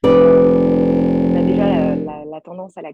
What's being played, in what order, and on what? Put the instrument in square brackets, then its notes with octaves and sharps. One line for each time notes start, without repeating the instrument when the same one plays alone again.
[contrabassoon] F1 [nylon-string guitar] B4 D5